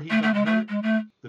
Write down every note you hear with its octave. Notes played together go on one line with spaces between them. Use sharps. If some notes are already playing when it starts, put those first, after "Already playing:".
A3
A3
G#3
A3
G#3
A3